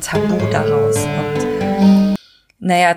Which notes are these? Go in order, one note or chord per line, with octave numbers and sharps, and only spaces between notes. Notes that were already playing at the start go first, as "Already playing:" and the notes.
G#3
A2
D3
B3
G3
D#4